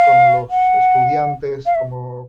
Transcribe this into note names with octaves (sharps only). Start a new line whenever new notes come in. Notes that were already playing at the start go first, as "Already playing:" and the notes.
Already playing: F5
F#5
F5
E5